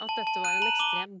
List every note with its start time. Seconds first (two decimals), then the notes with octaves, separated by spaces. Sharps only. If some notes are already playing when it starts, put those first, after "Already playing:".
Already playing: F#7
0.09 A5
0.27 A5
0.44 F#6 D#7
0.62 A#5 F#7
0.79 D6 G7